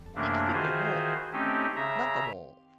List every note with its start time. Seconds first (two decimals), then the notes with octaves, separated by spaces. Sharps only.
0.15 F#2 C3 E3 A3 A#3 D4
0.52 D#3 E3 F4 F#4 G#4 C5
1.33 A3 C4 C#4 D#4 G4
1.76 C#3 E5 A#5